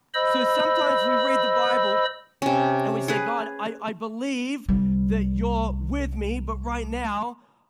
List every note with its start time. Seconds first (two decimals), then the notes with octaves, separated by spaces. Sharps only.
0.14 C5 D#5 B5 E6
2.42 C3 C#4
3.08 G#4 B4
4.69 C2 G3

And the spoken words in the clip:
So sometimes we read the Bible and we say, God, I, I believe that you're with me, but right now